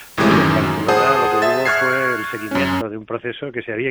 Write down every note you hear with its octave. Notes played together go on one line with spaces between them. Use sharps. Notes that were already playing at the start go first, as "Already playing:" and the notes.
G#1 A2 C3 E3 G#3 D6
F#2 D#3
G#4 C5 F#5 A5 D#6
E5 A6
C#6 F6 F#6 G#6 C7
F#2 C#4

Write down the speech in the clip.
pues en Barcelona lo que hubo fue el seguimiento de un proceso que se había